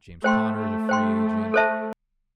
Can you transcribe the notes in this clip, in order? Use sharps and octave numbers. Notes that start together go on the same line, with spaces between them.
A3 C5 G5 C6
A3
C5 G5 C6
A4 C5 E5 A5